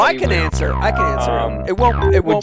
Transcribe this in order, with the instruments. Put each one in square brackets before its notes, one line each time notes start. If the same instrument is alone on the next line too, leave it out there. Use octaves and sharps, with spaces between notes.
[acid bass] D#2
C2
[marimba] C#6 F6
[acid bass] C#2
[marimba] E2 G4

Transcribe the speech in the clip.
well, I can would, answer. I can answer. um, it won't. It would won't.